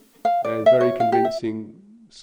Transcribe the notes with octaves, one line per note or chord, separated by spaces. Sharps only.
F5
D5
E5
C#5
F5
G4
E5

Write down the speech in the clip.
and very convincing